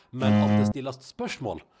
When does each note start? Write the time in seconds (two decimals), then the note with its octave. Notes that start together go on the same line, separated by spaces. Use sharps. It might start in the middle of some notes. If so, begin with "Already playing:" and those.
0.21 G#2